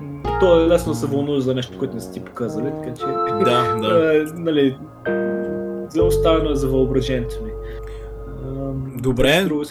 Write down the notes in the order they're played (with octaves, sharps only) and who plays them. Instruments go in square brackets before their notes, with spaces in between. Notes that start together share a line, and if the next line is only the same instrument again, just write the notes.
[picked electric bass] A#1 [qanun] G#4 A#4
[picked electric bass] A#2
[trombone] F#2
D#3
[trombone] F4 [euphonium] A4 [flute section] E6
[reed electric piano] G3 F4 A#4 D#5 G6
[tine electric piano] G1 A4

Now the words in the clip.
то е лесно да се вълнуваш за нещо, което не са ти показали, така че, Да, да. е, нали, за оставено е за въображението ми. Добре.